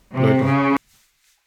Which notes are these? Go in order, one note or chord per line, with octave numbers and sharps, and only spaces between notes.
C3
C#3